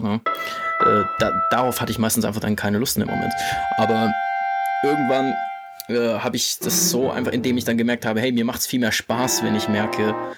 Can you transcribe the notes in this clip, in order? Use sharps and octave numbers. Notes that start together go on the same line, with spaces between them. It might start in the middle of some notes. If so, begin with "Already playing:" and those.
E5
E6
F5 G5
F3 F#3 G#3 E4 F#4 G4
G2 B2 D#3 A3 A4
A#1 F3 G3 E4 E5 A5
A#2 C4 D#4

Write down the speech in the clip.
Ne? Äh, da, darauf hatte ich meistens einfach dann keine Lust in dem Moment. Aber irgendwann äh, habe ich das so einfach, indem ich dann gemerkt habe, hey, mir macht es viel mehr Spaß, wenn ich merke,